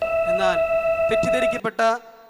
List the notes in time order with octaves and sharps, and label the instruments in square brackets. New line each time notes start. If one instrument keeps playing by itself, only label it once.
[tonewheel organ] E5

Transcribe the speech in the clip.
എന്നാൽ തെറ്റിദ്ധരിക്കപ്പെട്ട